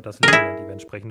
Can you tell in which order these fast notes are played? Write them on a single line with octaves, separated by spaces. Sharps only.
A#4 G#4 E4